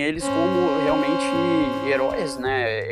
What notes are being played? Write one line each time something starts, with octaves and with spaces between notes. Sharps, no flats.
C#4 C5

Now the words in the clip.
eles como realmente heróis, né?